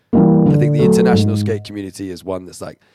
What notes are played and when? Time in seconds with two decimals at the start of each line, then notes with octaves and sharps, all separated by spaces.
0.13 E3 G3 A#3
0.46 D3
0.79 F#3 A3
1.13 G#2